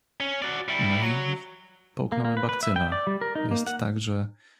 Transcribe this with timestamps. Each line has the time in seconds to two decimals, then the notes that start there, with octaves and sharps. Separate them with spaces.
0.20 C#4
0.42 F#4 D5
0.68 G3 E4
1.02 F#3
2.12 A#3
2.25 A#3
2.37 B4
2.49 B4
2.63 E5
2.76 G5
2.92 D5
3.07 G3
3.21 A#4
3.35 D#4
3.51 A#3
3.67 F#5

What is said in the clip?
No i połknąłem bakcyla. Jest tak, że